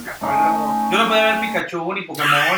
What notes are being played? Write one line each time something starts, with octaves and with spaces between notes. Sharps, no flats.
A3 C#4 D#4 F5